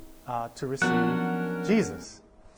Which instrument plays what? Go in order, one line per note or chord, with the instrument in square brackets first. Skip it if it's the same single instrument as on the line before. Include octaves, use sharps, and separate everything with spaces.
[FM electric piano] F3 B3 [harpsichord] F#3 [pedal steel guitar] C#4 D4 F#5 [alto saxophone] A#4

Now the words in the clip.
uh, to receive Jesus.